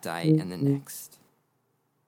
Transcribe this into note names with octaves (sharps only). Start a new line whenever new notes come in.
D#3
C#3